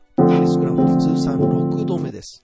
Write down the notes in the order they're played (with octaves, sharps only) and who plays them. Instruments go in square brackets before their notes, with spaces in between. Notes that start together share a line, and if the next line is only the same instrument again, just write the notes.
[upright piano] D3 F3 A3 C4
D3 F3 A3 C4
D3 F3 A3 C4